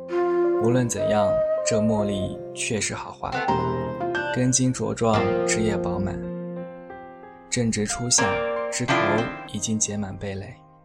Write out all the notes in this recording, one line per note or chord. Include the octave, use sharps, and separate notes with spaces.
F4
D#5
A3 B3 C4
E1 G4 C5 A#5
F4
D4 G6
F3 A#3 C4
A#3 C4 A#4 D5
D3 F3 D4 E4 F4 D5
C4